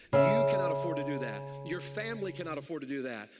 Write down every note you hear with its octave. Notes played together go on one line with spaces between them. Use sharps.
C#3 E5